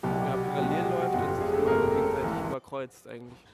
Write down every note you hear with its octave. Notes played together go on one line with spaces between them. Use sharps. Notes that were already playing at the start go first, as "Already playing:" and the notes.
C2 B2 F#3 G4
G4
G4
F#4
C2 B2 F#3 G4
G#3 G#4
G4
F#4
G1 F2 C3 G4
G4
G#3 G#4
A3 A4
G1 F2 C3 A#3 A#4
A3 A4
G#1 G#2 E3